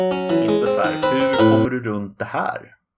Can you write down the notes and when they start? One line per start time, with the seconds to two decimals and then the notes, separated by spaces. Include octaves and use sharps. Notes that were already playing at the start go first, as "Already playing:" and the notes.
Already playing: F#3
0.11 C#4
0.30 E3
0.48 G#3
0.66 C4
0.84 D#3
1.03 C4 B4
1.20 C4
1.33 A#4
1.39 A2 B4